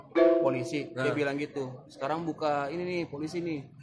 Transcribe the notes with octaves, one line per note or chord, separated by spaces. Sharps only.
E4 F4 B4 C5 E5